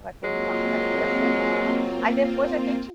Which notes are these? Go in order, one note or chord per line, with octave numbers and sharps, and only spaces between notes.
F#3 G#3 A#3 C4 F4